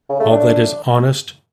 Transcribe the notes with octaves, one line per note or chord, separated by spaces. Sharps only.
C#3
A3
D4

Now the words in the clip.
all that is honest,